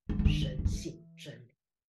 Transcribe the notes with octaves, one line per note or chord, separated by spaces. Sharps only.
F3
C#3
D3
D3
E3
F3
E3